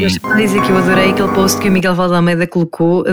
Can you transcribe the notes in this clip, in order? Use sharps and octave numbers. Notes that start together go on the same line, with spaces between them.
C#2 B2 G#3 C4 C6
C#2 B2 G#3 C4 C#6
C#6
G1 G2 D#3 G#3 B3 D6
G1 G2 D#3 G#3 B3 C#6
E3 A3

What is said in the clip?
deixa só dizer que eu adorei aquele post que o Miguel Valde Almeida colocou a